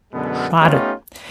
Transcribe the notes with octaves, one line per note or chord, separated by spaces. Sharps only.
F#2 B2 D3 G#3 B3
A3 B3 C#4 D#4 F4 G4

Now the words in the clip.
Schade.